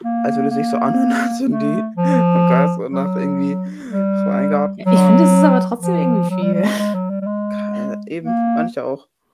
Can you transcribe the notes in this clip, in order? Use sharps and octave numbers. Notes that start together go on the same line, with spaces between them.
A#3
A#3
A3
F3
F#3
G3
F#3
F3
F#3
G3
G3
G#3
G#3
F#3
G3
G3
G#3
A#3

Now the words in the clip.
als würde es sich so anhören, als wenn die von Karlsruhe nach irgendwie Weingarten Ja, ich finde, es ist aber trotzdem irgendwie viel. Eben, manche auch.